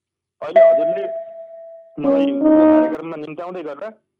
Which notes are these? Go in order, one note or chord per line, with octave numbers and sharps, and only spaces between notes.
E5
C#4
D#4